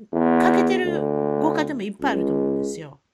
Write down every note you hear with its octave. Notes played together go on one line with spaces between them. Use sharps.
E2
D2
C#2